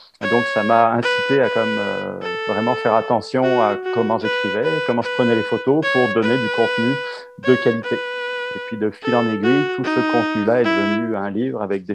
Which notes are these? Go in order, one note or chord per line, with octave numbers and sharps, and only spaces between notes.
C#5
B4
B4
A4
F#4
F#4
B4
B4
B4
C#5
B4
C#5
B4
A4
F#4
D#4
E4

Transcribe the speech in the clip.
Et donc, ça m'a incité à comme, euh, vraiment faire attention à comment j'écrivais, comment je prenais les photos pour donner du contenu de qualité. Et puis de fil en aiguille, tout ce contenu-là est devenu un livre avec des